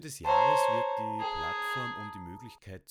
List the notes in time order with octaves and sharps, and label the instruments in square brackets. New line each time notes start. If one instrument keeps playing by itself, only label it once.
[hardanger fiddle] C5 C#5 [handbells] A5 A#5
[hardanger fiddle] G#4